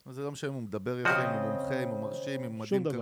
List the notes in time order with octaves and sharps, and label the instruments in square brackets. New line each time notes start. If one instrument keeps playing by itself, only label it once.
[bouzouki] C#3 C4 D#5 [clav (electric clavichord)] F3 F#4